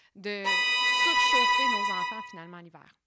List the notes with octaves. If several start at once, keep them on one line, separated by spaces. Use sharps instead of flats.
B5 D#6